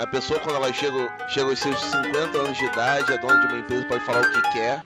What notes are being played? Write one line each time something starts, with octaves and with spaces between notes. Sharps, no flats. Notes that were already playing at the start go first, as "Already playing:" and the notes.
Already playing: C4
G4
C4 D#5
D5
G4
C5
G#4 C5
B3
B3
F4
G#4 C5
D5
D4 D#5
F5
D4 B4
C5
F4 C5
D5
G#4 D#5
B5
B3
C6
B3 G6
F6
F4 G6
D4 F6
G#4
D4
G#4
D4 F6
G6
G4 F6
G#5
D4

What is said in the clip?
A pessoa, quando ela chega, chega aos seus 50 anos de idade, é dona de uma empresa, pode falar o que quer.